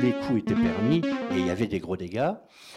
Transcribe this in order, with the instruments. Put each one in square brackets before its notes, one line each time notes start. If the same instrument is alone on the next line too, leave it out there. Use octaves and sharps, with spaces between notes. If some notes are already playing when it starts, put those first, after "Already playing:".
Already playing: [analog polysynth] C#4
A3
A#3
A3
C#4
C4
A#3
C4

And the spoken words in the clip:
les coups étaient permis et il y avait des gros dégâts.